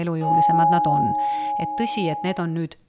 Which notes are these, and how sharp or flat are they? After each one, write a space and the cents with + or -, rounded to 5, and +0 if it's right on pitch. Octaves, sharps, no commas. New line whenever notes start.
D#4 -20 C#5 +0 G#5 +0